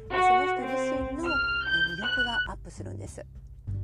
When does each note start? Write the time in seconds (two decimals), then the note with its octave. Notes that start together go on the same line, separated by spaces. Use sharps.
0.12 F#4
0.59 C4
1.26 F6
1.65 G6
2.03 F#6